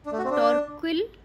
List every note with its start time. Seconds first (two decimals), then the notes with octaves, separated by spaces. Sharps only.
0.06 D4
0.12 A3
0.18 F#4
0.24 C4
0.31 D4